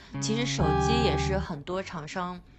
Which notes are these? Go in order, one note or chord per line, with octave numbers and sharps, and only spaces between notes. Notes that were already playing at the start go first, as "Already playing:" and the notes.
C#3
D2 D#3 F#3 G4 G#5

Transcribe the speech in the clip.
其实手机也是很多厂商